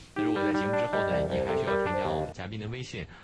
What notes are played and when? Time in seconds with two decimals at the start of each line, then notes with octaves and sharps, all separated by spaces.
0.16 D#4 G4
0.36 G3
0.42 D#4
0.54 G3
0.67 D5
0.73 D4
0.92 G3 D#5
1.11 C2 D5
1.30 C2 C5
1.48 C3 A4
1.67 G3 A#4
1.86 D4
1.93 C5
2.05 D#2